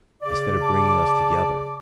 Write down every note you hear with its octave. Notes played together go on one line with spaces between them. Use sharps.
C#3 D5 D6
A5